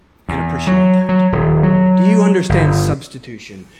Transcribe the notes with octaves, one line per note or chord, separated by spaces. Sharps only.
E2
F#3
F#3
D#1
F#3
G1